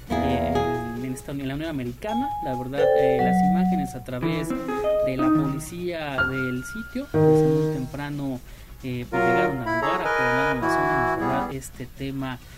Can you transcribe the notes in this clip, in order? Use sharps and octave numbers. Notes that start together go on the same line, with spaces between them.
E2 A#3 B3 E4 G#4
G#4
G#5
A4 B4 C5 D5 G5
F#3 F#5
E3
C4
G#4
D#5
D#4
D#3
F6
D#3
F#3 F4 A#4
E4 B5
G#4 A4 C#5 A#5
A#4 B4 D#5 G#5
E3 E4 F#4
G3 B3 G#4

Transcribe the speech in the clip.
Eh, en, en, la Unión Americana. La verdad, eh, las imágenes a través de la policía del sitio, desde muy temprano, eh, pues llegaron al lugar, acordaron la zona. Y la verdad, este tema